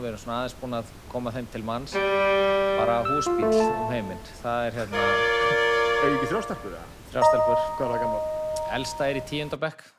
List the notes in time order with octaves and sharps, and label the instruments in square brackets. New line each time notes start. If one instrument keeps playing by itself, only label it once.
[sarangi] G3
[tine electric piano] E6
F4
A3
A5
[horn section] F4 A#4 C#5 D5
[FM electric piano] D#5 A#5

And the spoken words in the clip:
við erum svona aðeins búin að koma þeim til manns. Bara húsbíl um heiminn. Það er hérna eða ekki þrjástelpur eða, þrjástelpur hvað er það gamlar elsta er í tíundabekk